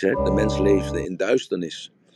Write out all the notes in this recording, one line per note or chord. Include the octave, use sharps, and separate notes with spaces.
C#2 D4 C#5 B5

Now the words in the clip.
Hè. De mens leefde in duisternis.